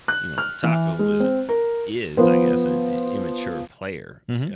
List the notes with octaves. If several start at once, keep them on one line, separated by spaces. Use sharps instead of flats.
F#6
F6
E3
G#3
C4
A#4
F3 B3 C5